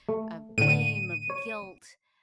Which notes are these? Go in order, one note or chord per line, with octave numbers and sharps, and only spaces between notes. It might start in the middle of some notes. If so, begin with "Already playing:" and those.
A3
A2 D3 D#7
C#5